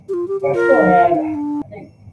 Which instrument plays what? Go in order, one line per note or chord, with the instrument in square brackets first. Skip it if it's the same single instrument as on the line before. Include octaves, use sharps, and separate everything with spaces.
[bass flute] G4
F4
G4
G4
[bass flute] F4 [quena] A#4
[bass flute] D#4
F4
D#4
D4